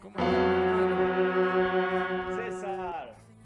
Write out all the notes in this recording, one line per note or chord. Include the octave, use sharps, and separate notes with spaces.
F2 F#3 B3 F5